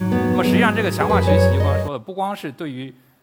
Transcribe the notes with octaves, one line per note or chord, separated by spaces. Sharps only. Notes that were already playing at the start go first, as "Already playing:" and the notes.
Already playing: G#2 F#3
B3
G#2 F#3 G#3
B4
G#4
F#2 F#3 B4
C#5
D#5